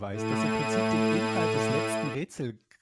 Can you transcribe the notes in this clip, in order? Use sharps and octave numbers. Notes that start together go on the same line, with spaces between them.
A2 A3 D#7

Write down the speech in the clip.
weißt, dass im Prinzip den Inhalt des letzten Rätsel